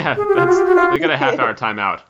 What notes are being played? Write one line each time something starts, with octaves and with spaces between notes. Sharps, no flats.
G#4
G4
F4
F#4
G4
F#4
F4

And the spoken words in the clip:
Yeah, that's they got a half hour timeout.